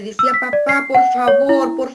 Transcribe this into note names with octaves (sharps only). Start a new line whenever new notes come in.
E6
B6
D5
C7
F#5
C#5
E4